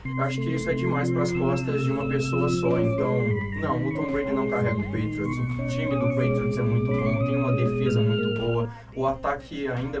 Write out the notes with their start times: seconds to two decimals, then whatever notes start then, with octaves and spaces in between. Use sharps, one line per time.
0.05 C3 C6
0.38 A3
0.70 C3
1.03 F3
1.35 C3 E6
1.68 A3
2.00 C3 E6
2.33 F3
2.65 C#4 D6
2.98 G#3 C6
3.30 G2 B5
3.52 A#5
3.63 D#3
3.74 B5
3.91 C#6
3.95 C#4 C6
4.28 G#3
4.61 G2
4.93 D#3
5.25 B2 C#6
5.59 C#4
5.91 B2 D#6
6.01 D6
6.10 C#6
6.20 G#3 D6
6.56 B2
6.88 C#4 B5
6.98 C6
7.06 C#6
7.14 D6
7.20 B2 D#6
7.53 G#3
7.86 A2 F6
8.19 A#3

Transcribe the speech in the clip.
eu acho que isso é demais para as costas de uma pessoa só. Então, não, o Tom Brady não carrega o Patriots. O time do Patriots é muito bom, tem uma defesa muito boa, o ataque ainda